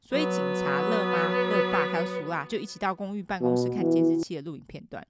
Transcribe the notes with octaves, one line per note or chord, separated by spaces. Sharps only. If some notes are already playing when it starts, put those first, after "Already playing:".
F#3 B3
B2
E3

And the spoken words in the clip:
所以警察、乐妈、乐爸还有苏辣就一起到公寓办公室看监视器的录影片段。